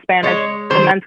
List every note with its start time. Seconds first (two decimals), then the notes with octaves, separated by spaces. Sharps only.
0.23 G#3 C#5
0.70 D#3 C5